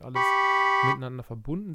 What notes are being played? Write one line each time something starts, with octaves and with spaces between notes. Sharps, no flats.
G4 B5 C#6